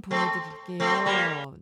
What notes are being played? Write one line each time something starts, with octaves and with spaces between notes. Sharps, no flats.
A3 C4
A3 C4
G3 A#3